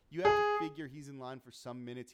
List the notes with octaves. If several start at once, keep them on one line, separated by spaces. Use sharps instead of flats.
G#4